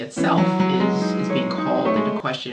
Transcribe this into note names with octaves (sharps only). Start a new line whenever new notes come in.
E3 C#4
F#3
F#4
F#3
F#4
G#3
D#4
C#5
D#4
A3 C#5
G#3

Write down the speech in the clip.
itself mm. is is being called into question